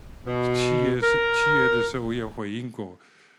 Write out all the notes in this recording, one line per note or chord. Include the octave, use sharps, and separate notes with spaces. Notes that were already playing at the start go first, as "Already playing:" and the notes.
B2
A#4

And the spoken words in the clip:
七月是七月的时候要回英国。